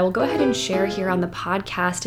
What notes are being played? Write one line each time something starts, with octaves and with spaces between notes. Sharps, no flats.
F3 B4
G#4
C3 G4 B4
C3
G#3 F4 G#4
F3
C3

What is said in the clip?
will go ahead and share here on the podcast